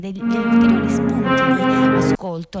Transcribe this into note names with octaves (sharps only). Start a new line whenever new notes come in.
F2 C#3 G#3 A#3
C4
F2 C3 D#3 G#3 C4